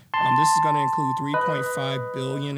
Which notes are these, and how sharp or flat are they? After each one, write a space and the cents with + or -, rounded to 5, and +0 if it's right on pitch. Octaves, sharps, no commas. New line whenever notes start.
A5 +10 C6 +0
B4 +10 D#5 +0